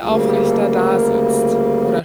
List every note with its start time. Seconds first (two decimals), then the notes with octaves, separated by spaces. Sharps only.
0.01 D2 C#3 G3 A#3 F4
0.25 G4
0.48 A4
0.72 A#4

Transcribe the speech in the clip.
aufrechter da sitzt oder